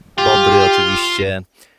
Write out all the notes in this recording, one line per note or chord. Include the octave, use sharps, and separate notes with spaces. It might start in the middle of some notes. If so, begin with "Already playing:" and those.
F4 G4